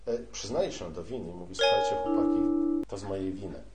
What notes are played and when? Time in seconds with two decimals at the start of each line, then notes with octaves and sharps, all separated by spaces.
1.59 A#4 C#5 G#5
2.06 D4 E4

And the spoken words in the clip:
przyznaje się do winy i mówi, słuchajcie chłopaki, to z mojej winy.